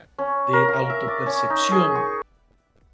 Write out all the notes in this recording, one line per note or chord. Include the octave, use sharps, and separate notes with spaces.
C#4
A#4
F5
E5
D5
C#4
D#4
G#4
C#6